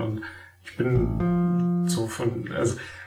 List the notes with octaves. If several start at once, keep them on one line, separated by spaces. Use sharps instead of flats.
A1
F3